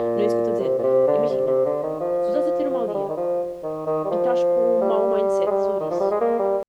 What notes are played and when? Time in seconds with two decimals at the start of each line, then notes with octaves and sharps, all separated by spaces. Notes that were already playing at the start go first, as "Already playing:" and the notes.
Already playing: A#2
0.59 C3
0.78 A#2
0.83 C3
1.07 D3
1.30 C3
1.47 C3
1.65 D3
1.83 D#3
2.00 F3
2.70 F3
2.87 G#3
2.94 G3
3.09 D#3
3.16 F3
3.63 D#3
3.86 D#3
4.04 G3
4.10 F3
4.81 G3
5.46 G#3
5.51 G3
5.80 D#3
5.90 F3
6.00 G3
6.11 G#3
6.21 A#3
6.39 G3